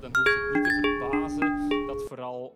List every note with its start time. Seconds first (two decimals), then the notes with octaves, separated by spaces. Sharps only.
0.15 F6
0.26 G#4 G#6
0.55 D4
0.65 G#6
0.70 A6
0.84 G#4
1.13 D4
1.42 D4
1.71 G#4